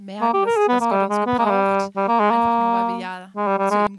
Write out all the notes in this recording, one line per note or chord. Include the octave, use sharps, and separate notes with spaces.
A#3
G4
A#4
G#4
B3
A#3
G3
G#3
B3
A#3
G#3
G3
G3
A#3
G#3
A#3
G#3
G3
G3
G#3